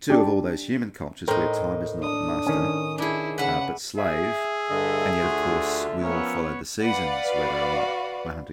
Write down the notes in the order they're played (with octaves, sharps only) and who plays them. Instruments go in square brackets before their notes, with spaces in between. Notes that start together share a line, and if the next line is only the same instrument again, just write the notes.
[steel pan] D4 G4
[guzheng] A2 D#4 [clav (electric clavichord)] A#4 C5 G5
[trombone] D4 [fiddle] D#6
[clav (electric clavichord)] D#3 C#4
[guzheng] D4 G#4 [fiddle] E4
[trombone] C#3 [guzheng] B4 E5 [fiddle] F#5
[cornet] G#4 [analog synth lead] E5
[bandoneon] G2 D3 D#5 [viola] A4
[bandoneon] D2 F#4 [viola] D3 F4
[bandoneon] F3 C#4 A#4 [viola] B3 C#5
[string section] B4 D5 F5 [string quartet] F#5
[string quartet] F#4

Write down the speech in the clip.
too of all those human cultures where time is not master, uh, but slave, and yet, of course, we all follow the seasons, whether or not we're hunter